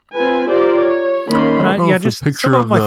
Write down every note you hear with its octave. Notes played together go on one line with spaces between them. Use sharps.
C4 F4 B4 G#5
F4 G4 A#4 C5 D5
C#5
D#3 A#3 C#4 B5 C6